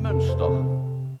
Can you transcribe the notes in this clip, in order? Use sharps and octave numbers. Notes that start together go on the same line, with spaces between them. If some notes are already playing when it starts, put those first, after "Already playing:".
Already playing: F2 C3
A4
C5
A4
C3